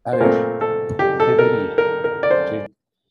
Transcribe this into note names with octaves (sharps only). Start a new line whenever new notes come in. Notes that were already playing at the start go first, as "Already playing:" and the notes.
C5
A#2 A3 C4 A#4
A4
G4
A4
A#4
A#4
A#4
D5
C5